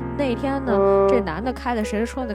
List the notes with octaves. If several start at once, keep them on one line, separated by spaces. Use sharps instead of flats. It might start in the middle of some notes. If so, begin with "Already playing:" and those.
Already playing: C3 F3 A#3
G3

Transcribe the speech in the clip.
那天呢，这男的开的谁的车呢？